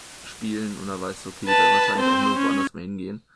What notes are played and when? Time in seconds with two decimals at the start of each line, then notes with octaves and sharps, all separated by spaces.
1.47 B4 A5
1.98 C4 C5
2.36 C#4